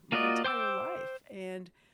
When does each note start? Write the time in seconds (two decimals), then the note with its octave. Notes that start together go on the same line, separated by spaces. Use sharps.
0.12 A#3 F4 F#4 D5 D#5
0.44 C5 G5 D6 E6